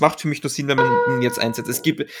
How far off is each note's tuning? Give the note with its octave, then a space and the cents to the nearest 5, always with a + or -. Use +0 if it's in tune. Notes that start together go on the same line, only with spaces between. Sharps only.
B4 -45